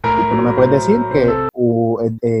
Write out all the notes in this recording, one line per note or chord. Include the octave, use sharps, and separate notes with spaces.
A2 A#4
F#3
A2 C5
F#3
C3 C5
A4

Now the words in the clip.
Y tú no me puedes decir que uh,